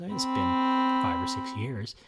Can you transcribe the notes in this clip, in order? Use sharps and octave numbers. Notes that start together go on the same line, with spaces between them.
C4 B5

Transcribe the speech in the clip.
I mean, it's been five or six years.